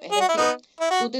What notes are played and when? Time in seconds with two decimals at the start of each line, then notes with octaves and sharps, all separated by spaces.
0.12 G#4
0.20 F#4
0.29 E4
0.37 B3 D#4
0.81 E4
0.91 F#4